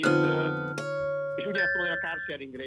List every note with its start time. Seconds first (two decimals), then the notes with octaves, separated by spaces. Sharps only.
0.03 F2 D3 B3 D#4 F4 F6
0.78 C#5
1.55 G6 A6